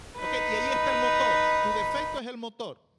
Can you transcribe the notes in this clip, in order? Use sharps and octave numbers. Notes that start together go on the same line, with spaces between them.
D#4 B4